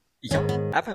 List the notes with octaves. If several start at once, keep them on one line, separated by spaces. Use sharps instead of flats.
G#2 D#3 C#4
B3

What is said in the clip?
Ja, eben.